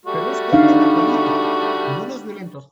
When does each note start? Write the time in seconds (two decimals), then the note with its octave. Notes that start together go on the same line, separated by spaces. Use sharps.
0.06 G3 A3 F#4
0.53 D4 D#4 F5